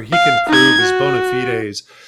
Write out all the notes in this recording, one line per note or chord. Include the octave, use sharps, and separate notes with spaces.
F5
D#4 G#6
F#4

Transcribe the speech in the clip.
He can prove his bona fides